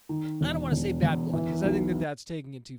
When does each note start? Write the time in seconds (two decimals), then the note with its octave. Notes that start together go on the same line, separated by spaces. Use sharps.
0.09 D#3
0.41 E1
0.72 E1
1.02 E2
1.33 E3
1.64 B1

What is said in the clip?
I don't want to say bad blood because I think that that's taking it too